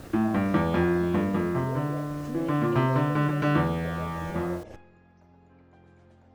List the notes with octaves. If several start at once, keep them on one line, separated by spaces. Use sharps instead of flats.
A2
G2
E2
F2
G2
F2
C3
D3
E3
D3
A#2
C3
D3
D3
D3
D3
E2
F2